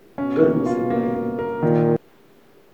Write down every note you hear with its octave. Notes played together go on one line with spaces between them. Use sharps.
B2 C#4
A#3
F4
A#3
A#3
A#4
A#2 D#3